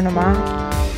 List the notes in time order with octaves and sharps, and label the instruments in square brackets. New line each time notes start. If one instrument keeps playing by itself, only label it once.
[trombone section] D3 [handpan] G3 A4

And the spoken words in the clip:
nomás.